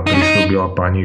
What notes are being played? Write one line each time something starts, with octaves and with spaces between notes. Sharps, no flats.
D#4
C#4
D#4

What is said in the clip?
prislúbila pani,